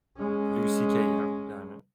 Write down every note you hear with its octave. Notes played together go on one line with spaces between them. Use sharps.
G#3 C#4